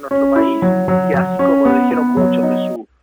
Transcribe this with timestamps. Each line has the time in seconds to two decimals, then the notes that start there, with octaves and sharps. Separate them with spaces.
0.11 C#4
0.36 E4
0.62 F#3
0.88 F#3
1.14 F#3
1.39 C#4
1.65 B3
1.91 B3
2.17 F#3
2.43 D#4